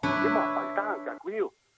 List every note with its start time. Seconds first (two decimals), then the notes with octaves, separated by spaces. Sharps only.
0.03 D4 E4 B4 C#5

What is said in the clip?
abbiamo appaltato anche qui.